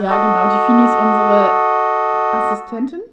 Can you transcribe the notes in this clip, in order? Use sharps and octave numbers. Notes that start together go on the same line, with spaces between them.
F#4 A4 D#5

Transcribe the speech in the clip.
Ja, genau. Die Fini ist unsere Assistentin.